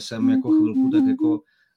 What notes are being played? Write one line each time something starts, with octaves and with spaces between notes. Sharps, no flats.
C4
D#4
C4
D#4
C4
D#4